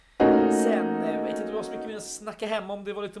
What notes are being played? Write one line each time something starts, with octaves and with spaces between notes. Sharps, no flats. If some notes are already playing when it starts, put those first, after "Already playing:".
A3 A#3 C#4 D#4 F4 F#4